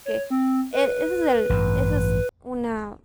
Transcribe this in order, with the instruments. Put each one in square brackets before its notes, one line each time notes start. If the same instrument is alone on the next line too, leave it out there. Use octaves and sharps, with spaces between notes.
[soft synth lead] C#5
C4
B4
[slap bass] A1 G2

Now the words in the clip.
que e, ese es, el, ese es una